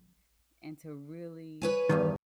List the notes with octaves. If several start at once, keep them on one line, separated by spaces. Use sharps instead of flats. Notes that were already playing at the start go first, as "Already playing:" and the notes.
B4 C#5 G#5
E2 G2 D#3